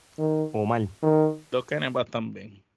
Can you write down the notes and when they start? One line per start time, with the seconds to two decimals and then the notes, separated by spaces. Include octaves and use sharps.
0.18 D#3
1.02 D#3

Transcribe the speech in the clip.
mal Dos kenepas también.